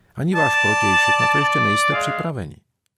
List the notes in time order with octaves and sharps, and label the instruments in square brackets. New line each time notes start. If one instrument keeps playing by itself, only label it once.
[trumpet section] D5 [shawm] A5
[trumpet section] G#3 G#4 F5